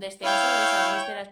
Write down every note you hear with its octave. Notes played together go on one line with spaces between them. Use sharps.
E4 C#5 F5 G5